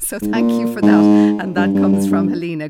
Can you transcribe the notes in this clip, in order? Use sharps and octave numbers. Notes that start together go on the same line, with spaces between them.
G#2
A#2
G#2
G2
G2
G2
G2